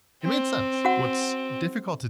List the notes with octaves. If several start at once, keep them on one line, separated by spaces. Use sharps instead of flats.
C4
F#4 F#5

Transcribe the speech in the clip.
It made sense. What's difficult to